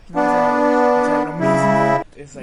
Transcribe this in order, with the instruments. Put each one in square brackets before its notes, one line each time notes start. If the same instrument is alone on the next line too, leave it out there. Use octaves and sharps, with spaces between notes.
[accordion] B3 D4
C#3 E4